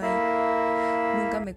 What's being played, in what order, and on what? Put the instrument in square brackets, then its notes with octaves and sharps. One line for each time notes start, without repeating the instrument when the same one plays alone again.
[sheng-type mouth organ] A#3 E4